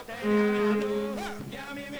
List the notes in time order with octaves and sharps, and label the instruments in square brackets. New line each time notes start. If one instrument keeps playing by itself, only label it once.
[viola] G#3